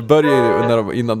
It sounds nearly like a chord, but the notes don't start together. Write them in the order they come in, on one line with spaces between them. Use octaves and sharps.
B4 D5 G#4